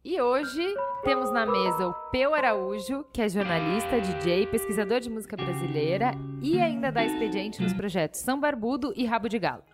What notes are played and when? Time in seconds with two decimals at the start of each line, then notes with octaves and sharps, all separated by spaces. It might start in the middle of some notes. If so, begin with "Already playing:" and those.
0.43 F6 G6
0.76 C#5 B5
1.03 G#4 C5 G5 D#6
1.46 A#4 B4 B5 D6 E6
1.66 D#5 A#5 B5 E6
2.38 C5 C6
3.41 G4 F5
5.38 C#3 F#4 G4
6.53 D#3 A#3
6.98 C4 D#4 F#4 A4
7.59 C2 F#3 F4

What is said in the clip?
E hoje temos na mesa o Peu Araújo, que é jornalista, DJ, pesquisador de música brasileira e ainda dá expediente nos projetos São Barbudo e Rabo de Galo.